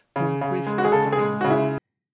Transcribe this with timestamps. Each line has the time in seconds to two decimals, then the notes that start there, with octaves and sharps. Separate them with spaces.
0.16 C#3
0.41 C#3
0.66 G#3
0.78 F#4
0.85 G#4
0.92 C#3 A4
1.12 G#4
1.18 G#3
1.41 C#3 F#4
1.50 E4